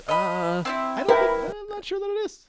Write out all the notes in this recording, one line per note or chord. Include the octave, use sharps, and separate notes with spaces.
D#5 B5
C4 D4 E4
E4 A#4 B4 G5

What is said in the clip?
Uh, I don't think. I'm not sure that it is.